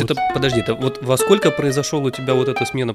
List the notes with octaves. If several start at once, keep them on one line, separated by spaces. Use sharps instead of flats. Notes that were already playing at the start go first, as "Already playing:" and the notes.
F#5
F4
E5
G#4
A4
D5
D#5
E5
G#4
G5